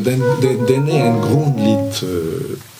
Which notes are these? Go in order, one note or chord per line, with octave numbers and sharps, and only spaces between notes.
B4
A#4
G#4
B4
A#4
D#3 F#3 A#3 F#4
F4
F4
B3
A#3
B3
C#4